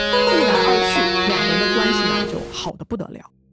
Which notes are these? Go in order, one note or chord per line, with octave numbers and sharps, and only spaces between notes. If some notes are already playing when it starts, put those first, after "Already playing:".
Already playing: G#3 C#5
B4
A#4
B4
F#3 A#4
F#4
F#4
F4
F#3
G#3